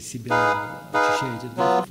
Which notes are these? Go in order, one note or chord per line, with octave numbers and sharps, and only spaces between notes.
D#4 G#4 B4 F5
D#4 G#4 B4 F5
F#3 B3 F4